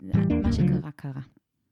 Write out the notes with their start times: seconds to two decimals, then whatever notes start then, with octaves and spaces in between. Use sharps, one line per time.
0.13 A2 E3 F3 G3
0.30 E2 A#3 D4
0.44 E1 C#2 G2 A#3
0.58 D2 C#3 F3 F#3